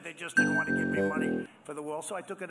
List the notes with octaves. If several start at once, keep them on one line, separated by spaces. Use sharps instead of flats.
G1 G6
F#1
G2
E1